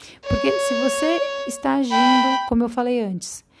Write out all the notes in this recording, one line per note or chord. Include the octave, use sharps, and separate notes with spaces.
C#5
G5 B5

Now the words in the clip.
Porque se você está agindo, como eu falei antes,